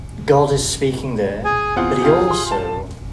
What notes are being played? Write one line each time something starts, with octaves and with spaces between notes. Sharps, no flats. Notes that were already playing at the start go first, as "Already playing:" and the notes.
G#4 G#5
E2 C4 F4 G#4 F#5
F4 G4
G#5 C6
A5